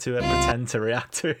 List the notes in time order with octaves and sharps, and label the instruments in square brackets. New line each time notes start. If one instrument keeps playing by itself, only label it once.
[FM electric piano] C#2 B2 G3 C4 D#4 [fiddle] F4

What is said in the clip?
to uh, pretend to react to.